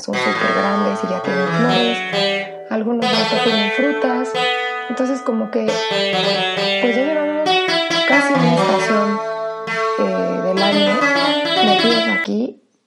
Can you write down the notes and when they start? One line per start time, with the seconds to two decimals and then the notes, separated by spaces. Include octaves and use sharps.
0.13 B2
0.35 A2
1.24 C#3
1.46 E3
1.69 F#3
2.13 G3
3.02 B3
3.13 A3
3.24 A3
3.35 B3
3.46 A3
4.34 B3
5.68 A3
5.91 G3
6.13 F#3
6.23 G3
6.34 F#3
6.57 G3
7.46 F#4
7.68 E4
7.90 E4
8.12 C#4
8.35 E3
8.57 F#3
8.79 A3
9.67 A3
10.57 E4
10.71 D4
10.86 B3
11.01 C#4
11.15 E4
11.24 D4
11.45 E4
11.56 F#4
11.67 F#4
11.78 E4
11.90 E4